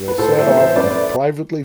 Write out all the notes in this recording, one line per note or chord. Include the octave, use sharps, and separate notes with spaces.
B4
A2 A4 C5
C5 E5
E3 B3
C5 E5
F#2 B4 D5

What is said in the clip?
they set off on a privately